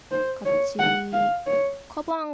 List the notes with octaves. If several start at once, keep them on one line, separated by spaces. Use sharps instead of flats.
C5
C#5
F#5
F5
C#5